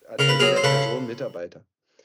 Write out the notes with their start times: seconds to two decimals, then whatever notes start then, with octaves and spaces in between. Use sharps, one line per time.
0.19 C#3 A#4
0.29 B4
0.40 F#3 G#4 A#4
0.56 C5
0.64 C#3 A4 B4